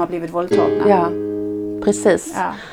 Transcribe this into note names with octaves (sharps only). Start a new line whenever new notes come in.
G#2 D#4 G4 G#4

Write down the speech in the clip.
har blivit våldtagna. Ja. Precis. Ja.